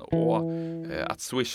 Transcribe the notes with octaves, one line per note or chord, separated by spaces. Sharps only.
E3